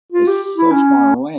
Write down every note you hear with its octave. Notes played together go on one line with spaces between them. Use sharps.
F4
G4
E4
C#4